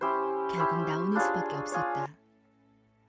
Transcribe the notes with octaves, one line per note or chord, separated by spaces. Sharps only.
C#4 E4 G4 C5
C#4 E4 G4 C5
D4 F4 G#4 C#5
D4 F4 G#4 C#5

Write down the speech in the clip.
결국 나오는 수밖에 없었다.